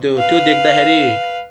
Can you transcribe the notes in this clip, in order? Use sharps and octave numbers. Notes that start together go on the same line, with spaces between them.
B4 F5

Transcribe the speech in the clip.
त्यो त्यो देख्दाखेरि